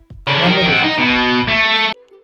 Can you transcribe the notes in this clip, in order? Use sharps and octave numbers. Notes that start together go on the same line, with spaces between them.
C#3 D4
D#4 A#4
C4 F#4
D#4
B2
A3